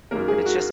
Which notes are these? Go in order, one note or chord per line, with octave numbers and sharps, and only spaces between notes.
F#2 D#3 G#3 A#3 A#4
G#3 G#4
F#4